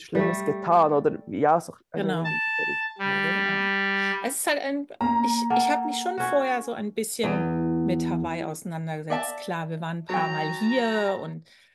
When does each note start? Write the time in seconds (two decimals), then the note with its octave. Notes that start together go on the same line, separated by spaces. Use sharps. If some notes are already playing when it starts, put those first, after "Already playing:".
0.15 G3 A3
2.24 A5
2.98 G3
5.01 A#3 A#5
5.50 A#3 A4 F#5 A5
6.18 C#4 F#4
7.24 E2
9.10 D5 E5 A5
10.09 F#3 C#5 G5 A#5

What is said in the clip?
Schlimmes getan oder ja, so ein genau. Richtung, oder? Genau. Es ist halt ein, ich, ich habe mich schon vorher so ein bisschen mit Hawaii auseinandergesetzt. Klar, wir waren ein paar Mal hier und